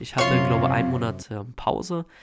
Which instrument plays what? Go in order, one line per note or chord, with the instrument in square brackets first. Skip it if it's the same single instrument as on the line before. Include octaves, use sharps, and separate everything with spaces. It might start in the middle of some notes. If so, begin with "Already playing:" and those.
[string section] F#2 C3 [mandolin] F4 C#5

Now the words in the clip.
Ich hatte, glaube ich, einen Monat äh, Pause,